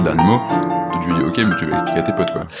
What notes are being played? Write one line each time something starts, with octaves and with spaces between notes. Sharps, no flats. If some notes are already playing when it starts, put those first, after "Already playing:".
Already playing: A2 F3
G5 A#5
E2 D3 F3 F5 A5
F5 A5
A5 C6
E2 E3 C6 E6
F6
E6 G6
E2 D3 F3 F5 A5
E5 G5
E5
E5